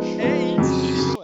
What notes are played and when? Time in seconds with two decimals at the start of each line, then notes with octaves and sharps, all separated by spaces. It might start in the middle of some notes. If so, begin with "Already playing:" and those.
Already playing: F3 G#3 B3 D#4
0.20 F3 G#3 B3 D#4
0.58 F2 C#3 F#3
0.98 C#3 F#3